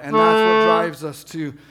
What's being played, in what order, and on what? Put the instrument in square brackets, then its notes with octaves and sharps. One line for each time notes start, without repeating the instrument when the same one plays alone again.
[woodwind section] A3